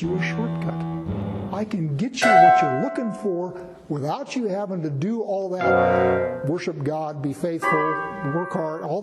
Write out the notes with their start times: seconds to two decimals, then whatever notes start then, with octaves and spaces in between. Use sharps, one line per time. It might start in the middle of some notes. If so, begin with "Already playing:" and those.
0.04 E2
1.06 F1 G#2 G3
2.22 C5 E5 F#5
5.61 F#2 B2 C5 F5
7.62 G4 C#5 B5